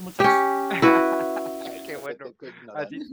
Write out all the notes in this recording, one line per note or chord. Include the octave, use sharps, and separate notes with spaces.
C#4 G4
E4 F#4 B4